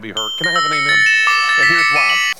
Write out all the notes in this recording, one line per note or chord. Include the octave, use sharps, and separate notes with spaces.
G7
A#6
E6
C#7
A6
E7
D6
A6
B6
C#7
D#7
F#7